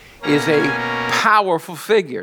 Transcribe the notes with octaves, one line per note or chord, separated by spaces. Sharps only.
B2 A#3 C#4 A#5
G#5
A#4